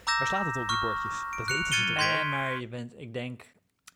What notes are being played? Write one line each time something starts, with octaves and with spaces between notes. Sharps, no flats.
A#5 D6 E6 G6 A#6 E7
C#6 F6
D7
F#6 C#7 F7
F6 G#6 A6 C#7 D#7 G7
C6 G6 G#6 B6 D7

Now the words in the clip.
Waar slaat dat op, die bordjes? Dat weten ze toch Nee, wel? maar je bent, ik denk,